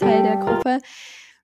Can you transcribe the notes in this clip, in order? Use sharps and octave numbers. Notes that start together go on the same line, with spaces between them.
G3 G4 A4
F4 G#4 A#4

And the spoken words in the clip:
Teil der Gruppe.